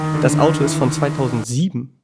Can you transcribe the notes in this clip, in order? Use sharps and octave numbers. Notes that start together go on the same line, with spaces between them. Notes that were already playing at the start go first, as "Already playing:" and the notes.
Already playing: D#3
D3
D#3
E3